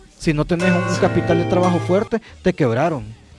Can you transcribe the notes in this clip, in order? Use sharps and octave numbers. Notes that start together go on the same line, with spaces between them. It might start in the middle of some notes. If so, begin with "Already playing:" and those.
E1
A2 F#3 G3 D4 C5
C3 A#3 C4 E4
G4
G#5 D6 C7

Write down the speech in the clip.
Si no tenés un, capital de trabajo fuerte, te quebraron.